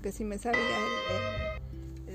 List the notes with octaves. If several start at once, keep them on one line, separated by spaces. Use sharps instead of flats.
C5 D#5 B6